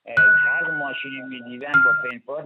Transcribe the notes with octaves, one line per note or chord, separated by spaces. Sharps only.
F#6
F6